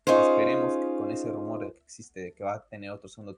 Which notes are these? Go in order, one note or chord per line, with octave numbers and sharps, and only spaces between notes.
C#4 D#4 F4 G#4 C5